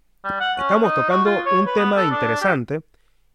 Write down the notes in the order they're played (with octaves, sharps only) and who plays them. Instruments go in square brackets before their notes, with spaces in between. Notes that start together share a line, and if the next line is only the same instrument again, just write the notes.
[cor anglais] G3
F#5
C#4
D#4
F#4
F4
C#5
B4
B3
A4
D4
G4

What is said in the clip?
estamos tocando un tema interesante